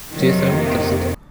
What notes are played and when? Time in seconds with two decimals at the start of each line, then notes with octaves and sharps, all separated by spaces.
0.15 F2 C3 D#3 F#3
0.52 A#3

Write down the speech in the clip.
Sí, estaría muy interesante,